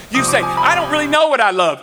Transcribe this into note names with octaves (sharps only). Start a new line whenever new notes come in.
C2 C3 F3 C4 D#6
D6
G#5
B5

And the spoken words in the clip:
You say, I don't really know what I love.